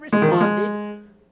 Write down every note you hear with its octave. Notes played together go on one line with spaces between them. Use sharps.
G#3
D#3
F3
G#3